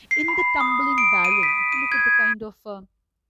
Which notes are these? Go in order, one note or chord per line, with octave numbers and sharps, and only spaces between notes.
C7
B5
D#6
D7
D#7
B6
D#7
G#6